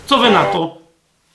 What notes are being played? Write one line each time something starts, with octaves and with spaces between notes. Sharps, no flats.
G2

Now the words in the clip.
Co wy na to?